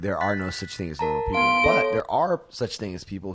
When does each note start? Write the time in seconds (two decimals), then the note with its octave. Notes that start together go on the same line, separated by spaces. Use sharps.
0.21 F#6 A6 B6
0.99 A#4 A5 A#5
1.34 B3 F5 C6 D7
1.64 A4 C#5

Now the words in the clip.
There are no such thing as normal people, but there are such thing as people